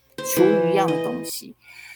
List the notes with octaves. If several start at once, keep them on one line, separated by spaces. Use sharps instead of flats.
C5
E3
D#5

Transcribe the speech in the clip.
厨余一样的东西，